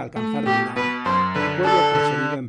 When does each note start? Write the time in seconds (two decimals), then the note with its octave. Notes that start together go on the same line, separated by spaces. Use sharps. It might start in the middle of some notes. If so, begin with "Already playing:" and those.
0.16 A3
0.46 B2 G4
0.76 B2 B4
1.05 F#2 C5
1.35 D3 B4
1.64 D4 A4
1.95 D3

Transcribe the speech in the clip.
alcanzar Dinan, mi pueblo preferido en